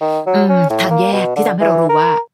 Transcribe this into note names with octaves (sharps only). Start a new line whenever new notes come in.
D#3
F#3
C#4
A2
A#3
B2
D3
E3
A#4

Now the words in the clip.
อืมทางแยกที่ทำให้เรารู้ว่า